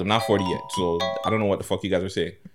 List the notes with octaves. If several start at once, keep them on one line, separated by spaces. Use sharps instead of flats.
C#5 E5 G5
B5
A#5
B5
C#5 E5 G5 C#6
D6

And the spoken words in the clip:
I'm not 40 yet, so I don't know what the fuck you guys are saying.